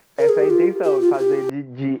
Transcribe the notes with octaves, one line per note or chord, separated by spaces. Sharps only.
A#4
G#4
G4
F4
G4
F4
F4
G4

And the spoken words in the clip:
essa é a intenção, fazer de, de.